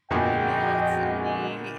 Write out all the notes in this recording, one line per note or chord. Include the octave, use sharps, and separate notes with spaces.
G1 F2 A#2 F#4 G#4 D#5 G5